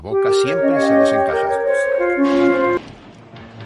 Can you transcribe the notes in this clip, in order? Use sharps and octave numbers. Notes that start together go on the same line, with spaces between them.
G4
A#4
C#5
C#4 D#5
F5
G4 D#5
C#5
G4
A#4
C#5
C5 C#5
C5
F4
C#4
F4
C5